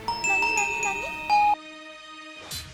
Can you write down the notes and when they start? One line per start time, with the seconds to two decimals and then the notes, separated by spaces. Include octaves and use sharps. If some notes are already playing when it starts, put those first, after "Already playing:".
0.08 A#5
0.24 E7
0.42 A#5
0.57 D#7
0.83 D#7
1.30 G#5